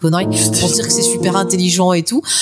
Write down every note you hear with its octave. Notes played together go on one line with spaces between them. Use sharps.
A2 F3 A3 D#4 A4
F3 A#3 F4
F3 A#3 F4
F3 A#3 F4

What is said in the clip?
connerie, pour dire que c'est super intelligent et tout.